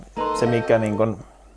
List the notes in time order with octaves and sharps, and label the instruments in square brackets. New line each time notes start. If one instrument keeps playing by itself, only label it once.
[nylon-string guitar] A#3 D#4 B4 [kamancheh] A4 D#5 [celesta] A#5 C6
[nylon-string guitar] F#4 [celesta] F5 G6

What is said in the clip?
se, mikä niin kuin